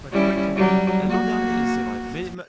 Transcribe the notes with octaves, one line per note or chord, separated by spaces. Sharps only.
G3 C#4 E4
F#3 G3
A#3 F#4